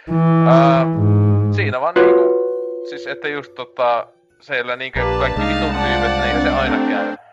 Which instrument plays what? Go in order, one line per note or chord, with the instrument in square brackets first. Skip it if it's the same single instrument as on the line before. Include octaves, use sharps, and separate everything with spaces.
[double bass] E3
G#2
[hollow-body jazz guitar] F4 F#4 B4 C#5
[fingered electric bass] A#1 [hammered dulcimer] A#3 D4 G4 [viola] B4 [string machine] A5
[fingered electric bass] C2 G#3 [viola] D#4 F5
[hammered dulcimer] F3 [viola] D5 F#5
[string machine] C4 D4
[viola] A3 [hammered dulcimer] G5 A#5